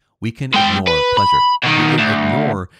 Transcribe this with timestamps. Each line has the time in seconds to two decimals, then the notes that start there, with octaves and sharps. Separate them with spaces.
0.54 G#3 G5
0.87 B4
1.17 B5
1.63 B2 D#3
1.98 D2